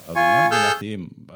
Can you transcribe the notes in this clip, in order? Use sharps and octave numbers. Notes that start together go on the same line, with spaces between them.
F4 G#5 C#6
G#4 A4 E6 F6 G6